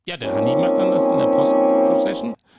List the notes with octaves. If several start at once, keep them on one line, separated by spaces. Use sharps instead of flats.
F3 G3 A#3 C4 C#4 D#4